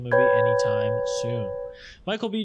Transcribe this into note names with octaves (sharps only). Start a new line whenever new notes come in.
B4 C#5 G5 B5 G6 G#6